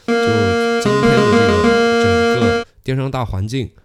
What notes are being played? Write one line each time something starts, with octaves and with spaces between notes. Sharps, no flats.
A#3
G#3
A#3
G#3
A#3
G#3
A#3
A#3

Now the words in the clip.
就今天的这个整个电商大环境。